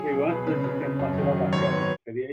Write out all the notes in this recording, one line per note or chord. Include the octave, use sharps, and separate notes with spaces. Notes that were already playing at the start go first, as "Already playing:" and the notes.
Already playing: F#3 G#4
B2
B3 B4
C#3 B4
C#3
C#3
F#2
D#3
F#3
G#2 C#5
B3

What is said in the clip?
veio antes da existência material da pedra. Seria